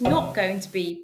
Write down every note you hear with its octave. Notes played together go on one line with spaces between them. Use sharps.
E2 C3 F#3